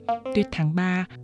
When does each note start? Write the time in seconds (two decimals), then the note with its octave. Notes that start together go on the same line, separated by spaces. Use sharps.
0.09 A#3
0.26 C4